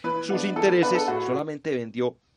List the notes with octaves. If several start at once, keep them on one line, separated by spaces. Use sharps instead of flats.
E3 B4
B3 D4
E3 A4
B3 D4 B4
A4
A2 F#4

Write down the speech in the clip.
sus intereses. Solamente vendió